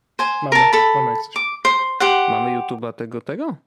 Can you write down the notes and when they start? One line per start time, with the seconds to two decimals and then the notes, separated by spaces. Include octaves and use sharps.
0.19 C5 G#5
0.52 A#4 A5
0.73 A4 B5
1.36 D6
1.65 C5
2.00 G4 C5 F#5